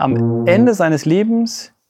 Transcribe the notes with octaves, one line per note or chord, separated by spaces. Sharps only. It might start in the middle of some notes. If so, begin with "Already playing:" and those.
A#2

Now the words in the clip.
am Ende seines Lebens